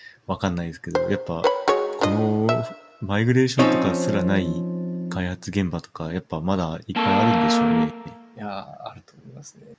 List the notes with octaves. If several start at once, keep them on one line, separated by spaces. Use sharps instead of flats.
C5
B4 C#5 B5
G#3 F#4 C#5
D4 F4 D#5
E5
F3 C4 C#4 D#4 C#5
A#3 A4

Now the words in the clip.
わかんないですけど、やっぱ、この、マイグレーションとかすらない開発現場とか、やっぱまだいっぱいあるんでしょうね。いやー、あると思いますね。